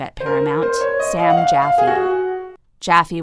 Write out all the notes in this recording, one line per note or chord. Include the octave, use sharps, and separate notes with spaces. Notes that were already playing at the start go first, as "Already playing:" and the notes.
C5
A#4
C5
C#5
D#5
F5
F#5
F5
F5
G#4
F#4